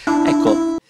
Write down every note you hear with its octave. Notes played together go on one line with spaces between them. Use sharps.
D4 E4
E4
E4